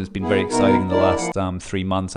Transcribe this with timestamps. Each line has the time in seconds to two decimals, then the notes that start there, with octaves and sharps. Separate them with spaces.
0.21 B3 E4 G#4
0.50 B2 B3 D#4 E4 F#4 A#4
0.90 G#3 D4 E4 A#4 D5
1.17 F3 A#3 E4 F#5